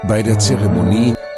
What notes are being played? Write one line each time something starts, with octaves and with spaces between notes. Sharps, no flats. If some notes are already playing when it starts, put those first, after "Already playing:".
G#2
G2
G#2
A#2
A2
A#2